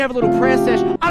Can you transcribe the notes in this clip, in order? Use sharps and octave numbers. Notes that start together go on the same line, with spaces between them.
C#3 F3 A3 C4 F4
G4
F#4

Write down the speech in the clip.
have a little prayer sesh. I